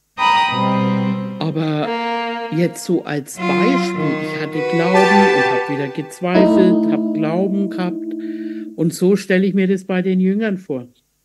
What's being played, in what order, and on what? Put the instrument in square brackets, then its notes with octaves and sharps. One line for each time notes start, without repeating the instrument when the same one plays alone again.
[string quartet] G5 A#5 B5 D#6 F#6
B2 G3 C4
[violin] A#3
[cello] F#3 F4
D#3
F#4 B4
[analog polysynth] G4 A5
[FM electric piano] A3 D#4 E4